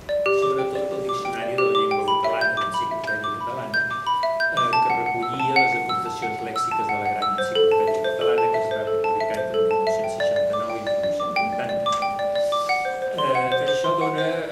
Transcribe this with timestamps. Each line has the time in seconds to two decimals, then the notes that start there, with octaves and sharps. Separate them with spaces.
0.09 D5
0.26 G4
0.42 D6
0.59 G5
0.75 D5
0.91 G4
1.09 D6
1.25 G5
1.42 D5
1.58 G4
1.75 D6
1.91 G5
2.08 B5
2.24 E5
2.41 G6
2.57 D6
2.74 B5
2.91 E5
3.07 G6
3.24 D6
3.40 B5
3.57 E5
3.74 G6
3.91 D6
4.07 B5
4.23 E5
4.40 G6
4.57 D6
4.73 A5
4.90 F#5
5.06 F#5
5.23 E6
5.40 A5
5.56 F#5
5.73 F#5
5.89 E6
6.06 A5
6.22 F#5
6.39 F#5
6.56 E6
6.71 A5
6.89 F#5
7.06 F#5
7.22 E6
7.38 C5
7.55 A4
7.71 A5
7.88 E5
8.04 C5
8.21 A4
8.38 A5
8.54 E5
8.71 C5
8.87 A4
9.04 A5
9.20 E5
9.37 C5
9.54 A4
9.71 A5
9.87 E5
10.04 G5
10.20 D5
10.36 D5
10.53 D6
10.70 G5
10.87 D5
11.03 D5
11.20 D6
11.36 G5
11.52 D5
11.69 D5
11.86 D6
12.02 G5
12.19 D5
12.35 D5
12.52 D6
12.69 F#5
12.85 C5
13.02 C5
13.18 C6
13.35 F#5
13.52 C5
13.68 C5
13.84 C6
14.01 F#5
14.18 C5